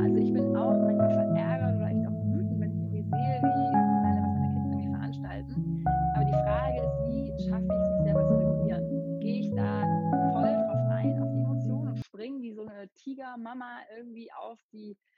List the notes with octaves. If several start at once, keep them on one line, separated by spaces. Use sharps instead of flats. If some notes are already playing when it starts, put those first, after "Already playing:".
Already playing: A2 G#3 E4 F#4
B3
A2 C#5
E5
G#3 D#5
A2 E5
E3
G#2
A3
G#2
E3
G#2
C#3 F#5
C#4 F#5
G#3 G#5
F#2 G#5
C#3
C#4
C#3
C#2
E3
C#2 F#5
C#3
D#5
C#2
D#3 C#5
A3
F#3
D#2 D#5
D#3
C#5
A3
E3
C#4
G#3
G#2 B4
E3 G#5
C#4 F#5
A3 E5
B2
C#4
B2
A3